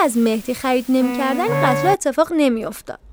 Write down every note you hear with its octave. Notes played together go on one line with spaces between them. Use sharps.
B3
D3 C#5